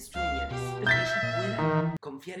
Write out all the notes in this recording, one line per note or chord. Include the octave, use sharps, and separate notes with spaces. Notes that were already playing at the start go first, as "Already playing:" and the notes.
C#2 F5
B2 G4
E5 G6 A6 B6
A#2
D#3 E3